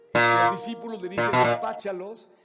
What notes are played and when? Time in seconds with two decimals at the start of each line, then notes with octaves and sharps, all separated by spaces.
0.15 A#2
1.18 A#2
1.33 B2
1.44 A#2